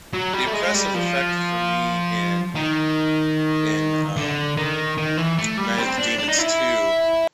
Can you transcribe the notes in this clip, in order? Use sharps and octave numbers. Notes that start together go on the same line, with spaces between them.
F#3
G3
A3
G#3
G3
F3
D#3
D3
D#3
D#3
E3
A3
G3
C4
D4
D4
D#4
E4